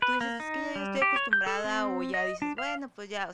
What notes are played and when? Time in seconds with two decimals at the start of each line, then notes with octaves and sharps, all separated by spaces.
0.02 B4
0.21 A#3
0.40 D#4
0.76 G3
1.02 G4
1.16 C#5
1.33 G6
1.47 A4
1.64 C4
2.14 D#5
2.42 D4
2.58 F5